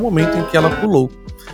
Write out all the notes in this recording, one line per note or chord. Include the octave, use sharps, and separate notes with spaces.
G#3 E4
C4
A3 B3 C4
D3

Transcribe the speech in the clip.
momento em que ela pulou.